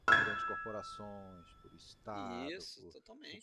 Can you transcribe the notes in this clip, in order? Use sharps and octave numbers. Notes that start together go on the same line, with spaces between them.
E6 G#6